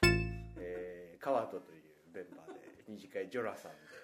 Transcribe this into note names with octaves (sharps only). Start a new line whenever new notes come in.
A1 F4 A6 C#7 E7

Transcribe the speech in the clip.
えー、川戸というメンバーで二次会ジョナサンで